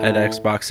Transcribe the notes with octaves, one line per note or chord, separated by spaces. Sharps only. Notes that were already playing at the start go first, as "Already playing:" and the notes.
Already playing: A2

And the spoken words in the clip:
at Xbox.